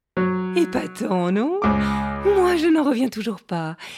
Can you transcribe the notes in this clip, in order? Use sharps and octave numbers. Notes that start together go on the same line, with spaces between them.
F#3
C#2 D6